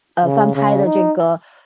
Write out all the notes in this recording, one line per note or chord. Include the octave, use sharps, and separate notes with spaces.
C#3
C#3
D#4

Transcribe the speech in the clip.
呃翻拍的这个